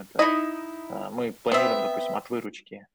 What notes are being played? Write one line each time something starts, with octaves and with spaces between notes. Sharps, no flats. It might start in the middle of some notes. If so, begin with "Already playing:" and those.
D#4 E4 D#5
B3 C4 E5